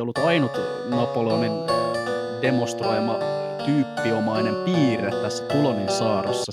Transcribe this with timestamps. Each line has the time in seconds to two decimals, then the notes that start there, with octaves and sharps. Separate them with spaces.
0.16 C#3 D5
0.54 B3
0.92 C#3
1.30 E3
1.68 A#2 C#5
1.94 D5
2.07 B3
2.45 A#2
2.83 G3
3.21 D3
3.59 A#3
3.97 D3 F#5
4.35 F#3
4.74 A#2
5.12 B3
5.50 A#2 E5
5.88 G3
6.27 B2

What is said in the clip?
ollut ainut Napoleonin äh, demonstroima tyyppiomainen piirre tässä Tulonin saarossa,